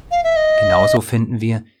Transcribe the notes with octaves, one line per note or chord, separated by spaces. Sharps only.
F5
E5
D#5